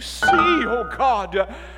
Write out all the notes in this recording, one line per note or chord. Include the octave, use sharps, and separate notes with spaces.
F#6
G5
F6
D#6